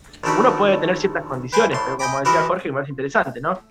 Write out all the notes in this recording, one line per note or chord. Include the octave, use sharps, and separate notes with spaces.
A#1 D#3 A3 F#4 D5 B5
B4 G5 G#5 C6
C2 A2 C6
D#5 G5 G#5 A#5 B5 D6
E3 E4 F#4 A#4 B4 D#5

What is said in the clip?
Uno puede tener ciertas condiciones, pero como decía Jorge, me parece interesante, ¿no?